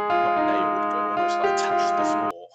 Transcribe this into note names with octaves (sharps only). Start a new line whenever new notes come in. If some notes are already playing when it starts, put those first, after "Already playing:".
Already playing: G#3 G#4
F4
D#4
G#3 F4
G4
F4
D#4